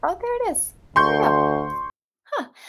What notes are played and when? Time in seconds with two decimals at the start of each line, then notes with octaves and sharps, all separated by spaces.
0.96 D2 C6 C#6 G6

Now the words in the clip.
Oh, there it is. There we go. Huh.